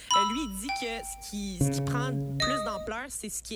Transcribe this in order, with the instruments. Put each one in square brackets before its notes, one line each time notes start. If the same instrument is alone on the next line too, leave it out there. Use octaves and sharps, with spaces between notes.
[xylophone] B5 E6
G5
[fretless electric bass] C#3
[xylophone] D#5 D#6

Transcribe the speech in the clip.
Euh, lui, il dit que ce qui ce qui prend plus d'ampleur, c'est ce qui